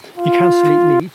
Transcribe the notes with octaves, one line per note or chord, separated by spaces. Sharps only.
F4